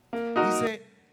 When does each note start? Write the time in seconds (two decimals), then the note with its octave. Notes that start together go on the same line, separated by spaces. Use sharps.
0.13 A#3
0.36 D#4 F#4 A#4